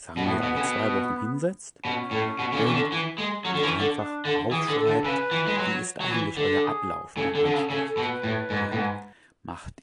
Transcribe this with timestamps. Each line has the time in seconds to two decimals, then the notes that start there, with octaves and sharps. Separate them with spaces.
0.17 B2
0.25 A2 B3
0.43 B2
0.56 C#3
0.61 B2
1.85 B2 C#4
2.11 A2
2.39 B2
2.52 C#3
2.56 D3
2.67 E3
2.74 D3
2.92 E3
3.18 G#3
3.45 F#3 C#4
3.55 D3
3.63 E3
3.80 D3
3.98 D4
4.25 D3
4.51 E3 G#4
4.69 D3
4.77 A4
4.87 D3
5.04 C#3 B4
5.31 E3
5.47 G#3
5.58 F#3
6.01 F#3
6.11 E3
6.37 D3
6.63 G#4
7.17 C#3 A4
7.35 D3 A4
7.45 D3
7.52 C#3 A4
7.70 C#3 A4
7.88 A4
7.97 B2
8.06 B4
8.23 A2
8.50 G#2
8.72 A2
8.76 G#2